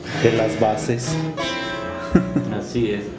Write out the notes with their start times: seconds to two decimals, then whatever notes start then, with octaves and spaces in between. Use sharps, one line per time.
0.12 D#2 C#3
1.07 D#3
1.37 C4 E4 C#5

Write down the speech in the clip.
de las bases. Así es.